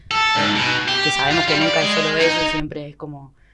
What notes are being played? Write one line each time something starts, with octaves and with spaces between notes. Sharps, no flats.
A4
G#2
B2
G4
F4
G3
D5
G#3
D#4